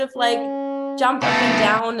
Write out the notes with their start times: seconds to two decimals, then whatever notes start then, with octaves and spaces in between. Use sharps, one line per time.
0.17 C#4
1.23 C#3 A3 B3